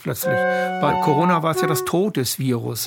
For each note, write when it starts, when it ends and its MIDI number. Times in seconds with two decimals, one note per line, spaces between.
0.23 1.43 54
0.23 0.65 72
0.23 1.43 78
0.85 1.36 81
1.54 1.85 66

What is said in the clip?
plötzlich. Bei Corona war es ja das Todesvirus.